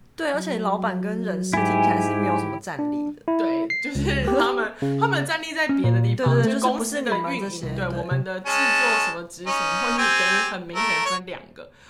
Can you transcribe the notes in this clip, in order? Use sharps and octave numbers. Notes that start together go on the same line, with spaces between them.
F#3
G#2 E4 G4 G#5
D4
E4
C7
C#2
G4
C#3
C#4
A#2
C3
A3
B5
C2
C3
G#3 C#4 A5
C#4 D#4
C4 G4 G#5
A3 A#4
C#5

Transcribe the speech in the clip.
对，而且老板跟人事听起来是没有什么战力的。对，就是他们，他们的战力在别的地方，对对对，就是公司的运营，对，我们的制作什么执行，或是等于很明显分两个。